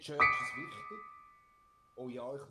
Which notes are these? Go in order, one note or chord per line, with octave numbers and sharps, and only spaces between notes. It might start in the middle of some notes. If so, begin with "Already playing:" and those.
D6 D#6 B6 C#7 D7